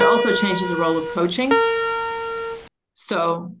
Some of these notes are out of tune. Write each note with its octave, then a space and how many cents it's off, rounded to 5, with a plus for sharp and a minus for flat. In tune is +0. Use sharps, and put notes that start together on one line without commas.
A#4 +45
A#4 -35